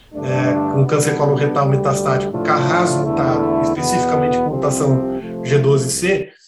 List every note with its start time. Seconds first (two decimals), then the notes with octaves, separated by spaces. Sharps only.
0.14 G2 D3 A3 D4
0.87 B2 G3 B3 D4
1.59 D2 D3 G3
2.31 A2 F3 A3 D4 F4
3.04 E2 D3 A3 E4
3.76 E2 B2 B3
4.48 C2 C3 F3 C4 G4
5.20 C3 F3 A3
5.92 C2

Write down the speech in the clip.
é, com câncer coloretal metastático, Carras mutado, especificamente com mutação G12C,